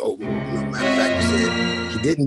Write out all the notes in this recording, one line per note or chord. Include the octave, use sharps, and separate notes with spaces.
C#2 C3
C4 F4 F#4 C#5 D#5 E5
F2 A#2 A#3 F6 B6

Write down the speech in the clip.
Oh, no matter of fact, you said he didn't